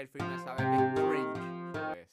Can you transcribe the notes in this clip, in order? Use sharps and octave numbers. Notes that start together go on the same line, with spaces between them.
F3
C3
C3
D#3
F3
D#3